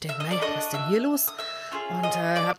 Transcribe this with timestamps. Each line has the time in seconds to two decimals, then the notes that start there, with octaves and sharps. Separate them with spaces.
0.09 E5 E6
0.20 D#5 D#6
0.31 D5 D6
0.41 D4 F#4 A4 D#5 D#6
0.74 E5 E6
1.28 D#6
1.39 E5 E6
1.72 C#4 F4 G#4
2.03 D#5 D#6
2.36 D5 D6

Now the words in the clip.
denke, naja, was denn hier los? Und äh, habe